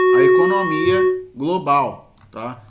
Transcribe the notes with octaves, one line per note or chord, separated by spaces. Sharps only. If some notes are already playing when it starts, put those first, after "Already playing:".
Already playing: F#4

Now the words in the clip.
à economia global, tá?